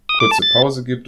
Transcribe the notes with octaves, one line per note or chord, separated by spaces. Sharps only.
D#6
D6
A5
A6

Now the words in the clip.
kurze Pause gibt